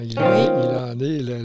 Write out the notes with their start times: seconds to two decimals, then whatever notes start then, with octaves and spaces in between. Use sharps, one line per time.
0.17 C#4
0.20 D#3
0.22 C4
0.25 F4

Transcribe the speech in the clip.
Il, en est, il, en est,